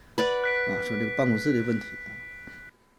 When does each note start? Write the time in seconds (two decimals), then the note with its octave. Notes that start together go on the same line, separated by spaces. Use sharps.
0.18 B4 D5 F#5
0.44 F#6 B6 D7